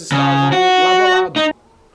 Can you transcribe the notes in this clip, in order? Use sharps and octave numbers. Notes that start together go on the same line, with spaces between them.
C#3
F#4
D#4